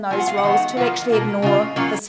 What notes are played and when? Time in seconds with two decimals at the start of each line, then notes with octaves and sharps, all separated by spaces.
0.10 F#3 B3 F4 G#5
0.19 F#5
0.28 F5
0.37 F#5
0.43 D#3 F#3 B3
0.77 F3 A#3 F4
1.09 B2 A#3 F4
1.42 C#3 G#3 F4
1.76 F#3 A#3 C#4 F4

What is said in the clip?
those roles to actually ignore this